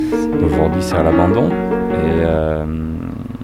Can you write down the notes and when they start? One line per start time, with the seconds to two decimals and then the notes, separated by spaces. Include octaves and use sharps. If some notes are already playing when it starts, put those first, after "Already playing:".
Already playing: D#4
0.12 A#3
0.32 D3
0.52 F#3
0.72 F#3
0.91 F2
1.11 C#4 E4
1.31 A#3
1.50 F#3
1.71 A#3
1.90 F#3
2.10 F#3